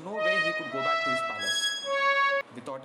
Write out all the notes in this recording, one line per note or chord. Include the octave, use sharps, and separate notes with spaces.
D#5
E5
G#6
C#5